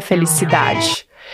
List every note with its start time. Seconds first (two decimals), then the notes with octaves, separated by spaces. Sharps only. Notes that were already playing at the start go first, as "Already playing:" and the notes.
0.11 E3
0.24 D#3
0.38 C#3
0.50 B2 A#4
0.60 A#2 G#4
0.68 G#2
0.75 E4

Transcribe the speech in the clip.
felicidade?